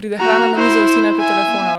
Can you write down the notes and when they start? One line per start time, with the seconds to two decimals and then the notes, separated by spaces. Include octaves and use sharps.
0.18 F#4 A#5
0.55 E4 C5
1.19 E5 G#5